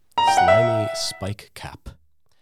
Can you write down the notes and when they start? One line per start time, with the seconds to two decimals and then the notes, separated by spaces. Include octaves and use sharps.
0.18 A#5
0.27 G5
0.37 F#5
0.48 E5